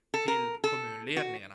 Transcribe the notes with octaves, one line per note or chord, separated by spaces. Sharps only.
A4
A#4
A4
F#4